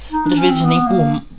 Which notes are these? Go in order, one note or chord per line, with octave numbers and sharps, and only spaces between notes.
D#4
D4
C#4
C4
B3
A#3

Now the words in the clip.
muitas vezes nem por